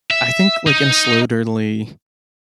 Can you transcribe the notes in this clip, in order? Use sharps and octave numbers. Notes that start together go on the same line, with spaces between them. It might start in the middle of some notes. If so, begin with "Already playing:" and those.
E5
D#4